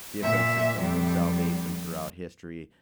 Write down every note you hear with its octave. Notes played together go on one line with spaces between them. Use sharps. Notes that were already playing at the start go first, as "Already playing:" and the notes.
A#2 E5
F2 G3